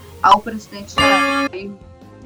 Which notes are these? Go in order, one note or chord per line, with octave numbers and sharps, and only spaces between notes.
C#4 D6 A6 C7 D#7 F7